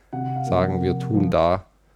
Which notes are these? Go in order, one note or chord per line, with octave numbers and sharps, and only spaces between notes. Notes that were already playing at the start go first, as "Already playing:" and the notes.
C3 F#5
F5
F3 A#3
F#5
C3
F3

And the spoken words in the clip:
sagen, wir tun da